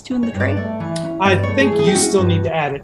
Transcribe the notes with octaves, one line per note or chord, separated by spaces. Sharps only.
C#4
C#5
G2
D5
A3 D5
E3
C#4
G2 D5
C#5
A3
G#4
E3
G#4
G4
C#4 F#4
G2